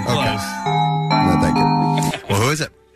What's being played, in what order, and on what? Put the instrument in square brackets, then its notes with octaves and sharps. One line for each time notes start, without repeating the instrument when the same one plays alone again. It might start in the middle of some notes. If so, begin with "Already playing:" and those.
Already playing: [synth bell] G3 C4 G#5 A5
C4 A5
D#3 G#5
G#3 B3 D4 A5
D#3 A#5